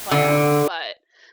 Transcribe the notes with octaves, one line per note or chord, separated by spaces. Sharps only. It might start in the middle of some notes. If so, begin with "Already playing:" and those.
D3